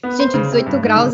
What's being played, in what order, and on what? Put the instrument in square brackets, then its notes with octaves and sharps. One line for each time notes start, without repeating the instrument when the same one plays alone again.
[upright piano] B3
C5
C#3
C3
G2
G#2
C#3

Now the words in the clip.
Gente, 18 graus